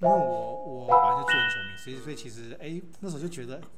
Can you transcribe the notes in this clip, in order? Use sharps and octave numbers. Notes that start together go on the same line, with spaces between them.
C5 E5 G#5
B4 F5 F#5 G#5 B5 E6
F#6 A#6 E7 F#7 G7